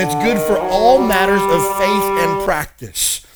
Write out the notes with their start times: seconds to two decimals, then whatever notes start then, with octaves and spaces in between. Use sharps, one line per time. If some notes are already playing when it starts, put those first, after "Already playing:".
Already playing: D3
0.26 D#3
0.61 F#3
0.96 G3
1.66 G3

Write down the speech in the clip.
it's good for all matters of faith and practice.